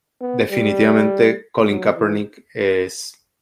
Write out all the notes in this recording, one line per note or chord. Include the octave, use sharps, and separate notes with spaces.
B3
G3
F#3
E3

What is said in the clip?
Definitivamente Colin Kaepernick es